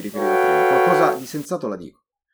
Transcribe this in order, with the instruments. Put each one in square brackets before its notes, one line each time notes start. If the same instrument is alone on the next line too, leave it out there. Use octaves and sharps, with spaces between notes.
[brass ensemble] F#4 A4 B4 C#5 F5 G5